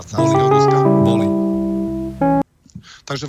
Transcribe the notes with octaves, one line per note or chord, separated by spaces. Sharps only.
C#3 E4
G4
C#3 G#4
G4
G3 E4
G3
C2
C2
E3 C#4